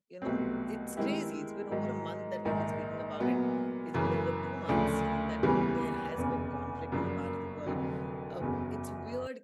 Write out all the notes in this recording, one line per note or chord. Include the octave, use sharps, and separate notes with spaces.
C2 B2 F#3 A3 C4
D#3 G#3 C4 E4 G4
G#2 D#3 F#3
A#1 G#2 D#3
A#2 F#3 B3
F#2 C#3 E3
D2 C#3 F3 A3 D4
E2 C#3 E3 G3 A#3
F1 E2 C#3
F#2 C#3 F3 A#3 D4
F1 F2 D3 F#3
F#1 E2 C#3 F#3